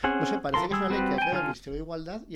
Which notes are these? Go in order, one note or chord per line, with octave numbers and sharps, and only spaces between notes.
C4 C#4 G#4 F#5
E3 F4 A4 A#4 C6
G3 G#4 E6
G3 C4 F#4 G4 B4
G5 G#5
D3 F4 A4 G#5 F6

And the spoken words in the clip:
no sé, parece que es una ley que ha creado el Ministerio de Igualdad y